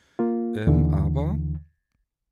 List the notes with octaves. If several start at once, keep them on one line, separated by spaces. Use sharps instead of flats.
A#3 F4
D#2 D3 E3